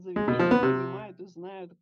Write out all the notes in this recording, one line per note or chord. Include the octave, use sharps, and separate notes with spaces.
G#3
B2
F3
B3
C3